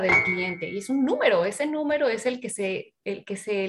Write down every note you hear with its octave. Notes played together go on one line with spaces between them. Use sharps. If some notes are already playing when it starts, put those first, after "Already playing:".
C7 C#7